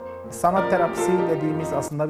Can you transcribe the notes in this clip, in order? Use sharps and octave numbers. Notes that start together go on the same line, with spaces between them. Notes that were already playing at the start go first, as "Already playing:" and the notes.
Already playing: F2 A#3 C5
A#2
D#5
F3 A#4 D5
G4 A#4
A#2
F4 A4
F3 D#4 G4
F4
F2
D#4
D#4